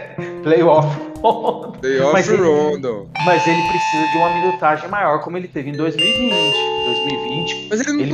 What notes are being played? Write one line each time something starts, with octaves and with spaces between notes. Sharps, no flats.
F3
D3
D#4
F3
F#3
G5 A5
A4
D4 C5 F7
G#4 D#5 A#5
F#4 A4 G#5 A5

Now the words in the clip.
playoff Rondo. Playoff mas Rondo. Ele, mas ele precisa de uma minutagem maior, como ele teve em 2020. 2020. Mas ele, ele...